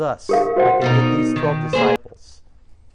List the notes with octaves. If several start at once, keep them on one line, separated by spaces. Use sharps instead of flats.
G4 A#4 F5
F#4 C5 F#5
B2 D#4 A#4
D#3
A#3 G#4 C5